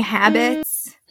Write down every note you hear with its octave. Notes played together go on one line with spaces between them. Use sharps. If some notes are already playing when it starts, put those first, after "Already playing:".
D#4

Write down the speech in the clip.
habits.